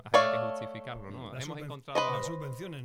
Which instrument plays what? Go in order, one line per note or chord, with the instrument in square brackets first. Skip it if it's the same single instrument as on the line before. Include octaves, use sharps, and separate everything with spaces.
[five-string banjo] A3 C#5 D5 F5
B4 C5 D#5